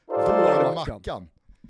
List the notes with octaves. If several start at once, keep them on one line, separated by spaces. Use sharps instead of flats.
D#4 F4 G4 A4 C5 D5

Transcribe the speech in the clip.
Vår, Vår Mackan. Mackan.